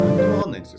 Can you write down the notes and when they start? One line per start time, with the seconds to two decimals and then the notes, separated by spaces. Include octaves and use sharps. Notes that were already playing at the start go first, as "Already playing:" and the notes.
Already playing: G2 D3 F3 D5
0.18 C5